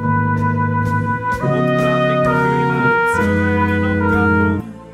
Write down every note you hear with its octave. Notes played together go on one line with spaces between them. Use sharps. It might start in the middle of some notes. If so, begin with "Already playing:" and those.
Already playing: G#2 D#3 A#3 B4
C#3 F3 B3 F#4 D#5
A#4
A#4
F#2 F3 G#3 D#4 B4
B4
A#4